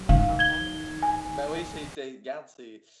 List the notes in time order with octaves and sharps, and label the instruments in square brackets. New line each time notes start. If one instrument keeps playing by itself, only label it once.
[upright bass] D#3 [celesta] F5
[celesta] G#6 G7
G#5